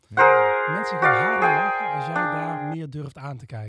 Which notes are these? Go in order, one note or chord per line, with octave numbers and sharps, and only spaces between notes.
G#4 A#4 C5 F#5
F#4 D5 F5
G#4 G5 G#5
D4